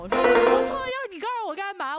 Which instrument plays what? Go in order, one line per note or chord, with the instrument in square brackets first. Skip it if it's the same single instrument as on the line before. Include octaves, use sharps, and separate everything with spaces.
[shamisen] C4 [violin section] F4
[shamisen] B3
A#3
C4